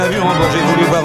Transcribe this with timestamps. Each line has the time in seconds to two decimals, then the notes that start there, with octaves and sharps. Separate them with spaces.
0.19 D#3 C4 D4 D#6
0.57 D3 F#3 A3 C4 D4